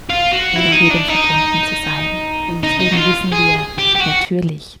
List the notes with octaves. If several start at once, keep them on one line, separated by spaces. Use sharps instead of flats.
F4
F#4
E4
D#4
D4
D#4
D#4
D#4
F#4
F4
G#4
G4
G4
F#4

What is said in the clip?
Ja. mit jedem verbunden zu sein. Mhm. Deswegen wissen wir natürlich,